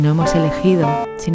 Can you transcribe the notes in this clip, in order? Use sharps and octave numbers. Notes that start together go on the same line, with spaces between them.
C4 D4
A#3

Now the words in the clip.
no hemos elegido. Sin